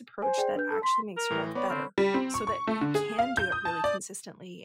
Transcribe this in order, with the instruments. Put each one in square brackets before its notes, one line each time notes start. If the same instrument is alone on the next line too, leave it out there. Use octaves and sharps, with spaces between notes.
[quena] C5 [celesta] G#5
[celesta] G#4 D5 G5
D4 B4 G6
[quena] A4 [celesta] A5
[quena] C6 [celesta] B6
[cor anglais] A#4
[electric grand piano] A2 E3 [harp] C6 A#6
[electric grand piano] B3 [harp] C#5 B5 [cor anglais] D5
[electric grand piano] D3 D4 F6 [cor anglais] C4
[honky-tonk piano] G3
C4
C#6
C#6
A3
D3
G#4
F5
G6
D#6
A5
D5